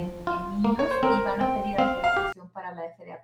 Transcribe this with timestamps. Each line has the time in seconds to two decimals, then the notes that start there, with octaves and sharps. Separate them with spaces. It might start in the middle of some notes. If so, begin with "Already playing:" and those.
Already playing: F3
0.27 F4
0.64 A#3
0.79 C#5
0.91 C5
1.03 C4 A#4
1.40 C4 G5
1.78 C4 F5
2.04 F5
2.16 G4